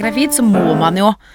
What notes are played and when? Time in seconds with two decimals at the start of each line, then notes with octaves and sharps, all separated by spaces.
0.03 D4
0.53 G#3 A3 C4 F5 F#5